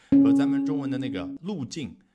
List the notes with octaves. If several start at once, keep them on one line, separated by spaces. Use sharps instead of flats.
C#4